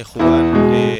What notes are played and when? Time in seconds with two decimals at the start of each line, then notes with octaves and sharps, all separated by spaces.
0.19 E2 E4
0.53 B2 G#3